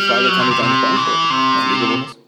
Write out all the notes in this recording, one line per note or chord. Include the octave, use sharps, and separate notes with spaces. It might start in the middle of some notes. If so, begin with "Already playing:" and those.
Already playing: G3
F#3
C3
C3
C3
E3
C3